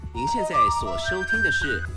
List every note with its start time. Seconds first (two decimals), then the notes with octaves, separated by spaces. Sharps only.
0.14 A#5
0.37 D#5
0.52 D6
0.67 A#5
0.85 E5
1.04 G6
1.62 F#6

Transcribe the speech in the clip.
您现在所收听的是